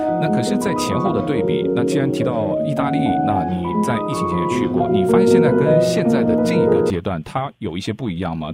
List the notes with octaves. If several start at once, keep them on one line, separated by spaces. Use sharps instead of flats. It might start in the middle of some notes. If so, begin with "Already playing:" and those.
Already playing: D#4 F#5
F3
G#3
B3
B5
D#4
D#6
F3
C#6
D#3 F5
D#3 C#5
A#4
F#3 G#4
C#4 A#4
D#3
C#5
D#3
D#3 C#5
D#3
D#5
A#3
C#4 F#5
D#3
F#5
D#3
F3 G#5
F3
B5
G#3
D#4 D#6
F3 C#6
F3 B5
B2
B2
F5
F#3
A#3 A#4
B2 A#4
B2 B4
F3 D#5
F3
A#3
D#4 A#4
F3 B4
A#4
F3 G#4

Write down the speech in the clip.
那可是，在前后的对比，那既然提到意大利，那你在疫情前也去过，你发现现在跟现在的这个阶段，它有一些不一样吗？